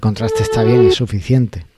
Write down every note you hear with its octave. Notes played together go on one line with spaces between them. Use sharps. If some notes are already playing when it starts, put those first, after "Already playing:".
A4
F#4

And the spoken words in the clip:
contraste está bien, es suficiente.